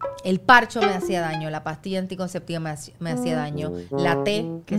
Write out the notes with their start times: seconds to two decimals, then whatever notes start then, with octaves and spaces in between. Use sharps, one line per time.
0.01 C#5 B5 E6
0.81 G4 G#4 F#5 G5 D6 E6
1.02 F4
1.33 G#5
3.09 B3
3.52 F2
3.92 C#3
4.33 E3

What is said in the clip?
El parcho me hacía daño, la pastilla anticonceptiva me, haci- me hacía daño, la T, que,